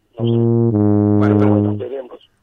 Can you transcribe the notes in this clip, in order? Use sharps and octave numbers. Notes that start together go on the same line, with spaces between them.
A#2
G#2